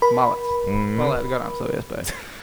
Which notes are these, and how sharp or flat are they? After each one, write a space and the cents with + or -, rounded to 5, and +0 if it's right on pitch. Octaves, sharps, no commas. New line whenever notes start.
A#4 +40 B5 +0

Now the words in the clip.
Malets. Mm. Palaid garām savu iespēju.